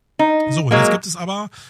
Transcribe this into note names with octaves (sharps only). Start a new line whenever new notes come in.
D#4
F#3 G#3 A#3